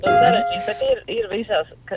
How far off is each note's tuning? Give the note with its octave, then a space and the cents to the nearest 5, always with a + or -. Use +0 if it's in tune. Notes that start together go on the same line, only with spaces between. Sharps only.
G#4 -10 F5 +0